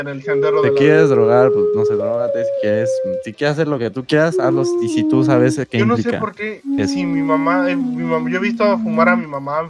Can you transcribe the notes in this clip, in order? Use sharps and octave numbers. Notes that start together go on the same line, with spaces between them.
G#4
D5
C#5
C5
F#4
F4
E4
F4
D#4
C#4
B3
A#3
A#3
A3
A#3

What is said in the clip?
¿Te la- quieres drogar? Pues no sé, drogate si quieres. Si quieres hacer lo que tú quieras, hazlo. Y si tú sabes qué Yo no implica. sé por qué, eso. si mi mamá, eh, mi mamá, yo he visto fumar a mi mamá, a mi